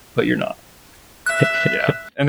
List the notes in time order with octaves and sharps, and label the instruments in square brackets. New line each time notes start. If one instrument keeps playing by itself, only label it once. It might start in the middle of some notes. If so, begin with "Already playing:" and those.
[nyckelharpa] E5 [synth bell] F#6